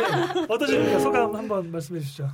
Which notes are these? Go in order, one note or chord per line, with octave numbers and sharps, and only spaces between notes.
G#3 E4 G#4 A4 B4